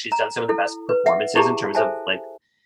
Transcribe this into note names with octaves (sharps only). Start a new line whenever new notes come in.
A#5
E4 A4
B4
E5 F#5
E4 G4 G#4 A5 A#5
A4 C5 E5 G#5 A5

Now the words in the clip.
She's done some of the best performances in terms of like